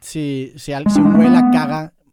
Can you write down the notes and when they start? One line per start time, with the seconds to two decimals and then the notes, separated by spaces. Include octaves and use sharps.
0.86 G#3
0.96 D4
1.05 G#3
1.15 A3
1.24 B3